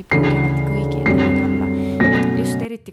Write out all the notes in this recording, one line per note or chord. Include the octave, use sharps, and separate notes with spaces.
D2 C#3 E3 C7
F#2 D3 G3 C4 C7
B2 F#3 A3 C#4 A#6